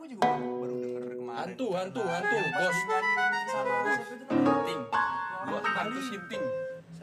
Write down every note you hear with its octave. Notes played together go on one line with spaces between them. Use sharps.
B2 B3
G5
G#4
A5
F#5
B5
A4
B5
F#5
A#5
C5
B4
G#4
A2 D3 C4 D4 D#4
A4 A#4 C#5 G#5 D#6
A5 A#5 C6 C#6 F#6 G#6
G#3
D#6 E6 G6 A#6 C#7 F7
C5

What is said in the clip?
gue juga belum baru denger kemarin Hantu, Karena hantu, hantu, yang pas ghost. dinyanyiin sama ghost. siapa itu namanya ting yang Gua orang hantu Bali sinting.